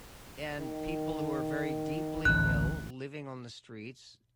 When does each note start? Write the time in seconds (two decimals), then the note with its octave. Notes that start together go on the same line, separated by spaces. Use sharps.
0.59 D#3
2.25 A1 D2 A2 F#6